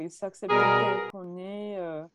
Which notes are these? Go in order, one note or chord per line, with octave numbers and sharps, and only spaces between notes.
B2 G3 B3 G#4 A#4